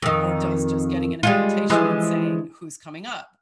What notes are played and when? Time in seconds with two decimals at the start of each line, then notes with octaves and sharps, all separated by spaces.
0.02 F2 D#3
1.23 G3 G#3 F4
1.70 E3 F3 G#3